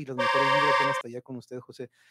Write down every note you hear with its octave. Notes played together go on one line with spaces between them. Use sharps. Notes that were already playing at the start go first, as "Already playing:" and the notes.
C5 C#5 A#5 C6 D6